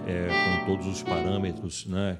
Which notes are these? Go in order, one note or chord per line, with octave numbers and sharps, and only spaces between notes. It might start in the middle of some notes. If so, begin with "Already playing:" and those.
Already playing: B2 F#3 A3 D4
B2 F#3 A3 D4 G4
A2 E3 A3 D4 F4 F#4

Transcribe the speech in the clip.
É, com todos os parâmetros, né?